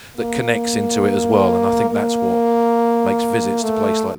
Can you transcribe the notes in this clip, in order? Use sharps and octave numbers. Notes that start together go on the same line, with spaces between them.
A#3
A#3
A3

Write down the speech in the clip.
that connects into it as well. And I think that's what makes visits to place like